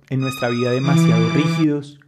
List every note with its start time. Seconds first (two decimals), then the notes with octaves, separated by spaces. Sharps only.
0.19 D#6
0.79 E3 D6